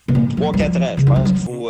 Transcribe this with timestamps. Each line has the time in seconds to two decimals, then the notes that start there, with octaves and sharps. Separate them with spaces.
0.08 B2
0.15 A#2
0.37 F3
0.54 F#3
0.59 F3
0.97 C#3
1.07 D#3
1.16 F3
1.25 F#3